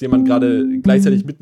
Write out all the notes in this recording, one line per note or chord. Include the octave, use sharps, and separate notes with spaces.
C4
G3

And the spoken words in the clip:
jemand gerade gleichzeitig mit